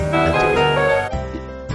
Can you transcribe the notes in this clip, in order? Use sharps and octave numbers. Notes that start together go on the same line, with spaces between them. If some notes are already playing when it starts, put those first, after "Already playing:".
Already playing: G3
B2 E4
B2 G#4
B2 A#4
B2 C#5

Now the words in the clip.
なんていうの、